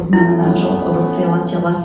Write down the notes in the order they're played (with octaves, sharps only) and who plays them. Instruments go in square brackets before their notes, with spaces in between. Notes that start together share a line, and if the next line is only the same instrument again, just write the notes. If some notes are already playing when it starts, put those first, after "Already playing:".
[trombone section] A3 B3 C#4 [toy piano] E4